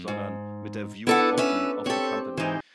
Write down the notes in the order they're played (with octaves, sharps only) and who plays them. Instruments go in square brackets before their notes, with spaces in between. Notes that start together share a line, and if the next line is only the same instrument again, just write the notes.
[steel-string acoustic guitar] G#2
[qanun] B3 D4 [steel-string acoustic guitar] E4 A4 F#5
[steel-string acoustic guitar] C#4 B4 E5 [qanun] A4
[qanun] C4 G4 [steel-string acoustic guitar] A4 C#5
[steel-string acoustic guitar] G#2 E3 [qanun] D#4 C5